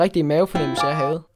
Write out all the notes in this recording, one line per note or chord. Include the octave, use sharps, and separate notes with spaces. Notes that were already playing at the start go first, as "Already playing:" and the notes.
E4 F4 G5
D5 F5 G#5 D6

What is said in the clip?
rigtig mavefornemmelse, jeg havde.